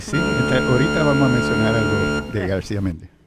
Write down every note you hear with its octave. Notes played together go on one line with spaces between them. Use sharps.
D2 F6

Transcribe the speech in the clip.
sí, sí. Entonces, ahorita vamos a mencionar algo de Sí. García Méndez.